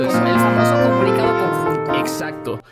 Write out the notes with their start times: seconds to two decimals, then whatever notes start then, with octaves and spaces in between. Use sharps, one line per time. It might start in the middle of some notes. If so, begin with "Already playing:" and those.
Already playing: C4
0.09 D#4
0.14 A#2
0.25 F4
0.35 A#2
0.41 C5
0.58 A#2 D#5
0.74 C4 D5
0.90 C5
1.00 G3
1.06 A4
1.23 F4 A4
1.44 D#3
1.66 A4
1.88 D#4 F4